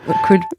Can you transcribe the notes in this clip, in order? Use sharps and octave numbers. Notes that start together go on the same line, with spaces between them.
A5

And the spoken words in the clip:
Cool.